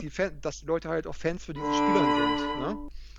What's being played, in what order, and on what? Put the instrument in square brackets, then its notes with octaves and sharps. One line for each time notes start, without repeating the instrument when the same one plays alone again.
[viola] D3 B5